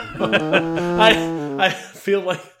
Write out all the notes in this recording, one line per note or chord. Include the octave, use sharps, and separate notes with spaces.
A2
D#3
F3
E3
F3
E3
D3
C#3